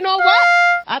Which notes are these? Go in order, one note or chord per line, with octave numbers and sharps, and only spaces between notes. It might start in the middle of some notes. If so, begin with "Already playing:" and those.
F5